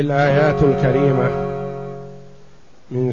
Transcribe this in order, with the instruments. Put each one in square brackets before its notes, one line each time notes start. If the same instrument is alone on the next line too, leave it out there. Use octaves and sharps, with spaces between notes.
[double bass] C#3 F#3